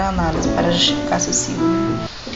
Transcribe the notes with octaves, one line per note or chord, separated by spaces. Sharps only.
B2
A2 E3 C#4
B3
B2
D4
B2
B2
B2 E4
A2 E3